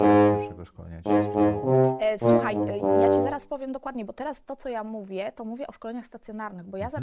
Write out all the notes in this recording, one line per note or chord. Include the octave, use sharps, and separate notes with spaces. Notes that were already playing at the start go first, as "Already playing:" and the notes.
Already playing: G#2
G#2
G#2
C3
A#2
G#2
G2